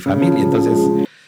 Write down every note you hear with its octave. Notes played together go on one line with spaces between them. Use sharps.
C#3
F3
C#3
F3
G#3
C#3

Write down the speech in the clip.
familia. Entonces,